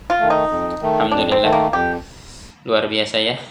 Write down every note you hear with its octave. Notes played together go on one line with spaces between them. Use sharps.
F4
D#3 A3
D#4
F2
D#3 A3
F2 D4
C4
D#3 A3
A#3
F2 G4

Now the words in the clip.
Alhamdulillah luar biasa ya